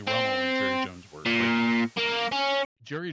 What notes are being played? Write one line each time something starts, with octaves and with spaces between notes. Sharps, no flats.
C4
A#2
A#3
C#4